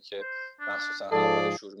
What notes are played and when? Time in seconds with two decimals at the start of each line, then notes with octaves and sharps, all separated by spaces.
0.20 C5
0.60 D4
1.12 G#2 F3 G#4 A4 D5